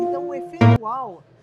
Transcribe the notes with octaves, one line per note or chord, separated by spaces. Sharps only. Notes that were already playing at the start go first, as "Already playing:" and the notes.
Already playing: F4
A2 A#3